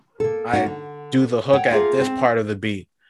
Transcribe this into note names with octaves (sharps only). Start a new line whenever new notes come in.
A#3 A4
A#3 C#4 D#4 F#4
D3
C#5 F#5 G5
A3 A#3 F4 G#4
C4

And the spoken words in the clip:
I do the hook at this part of the beat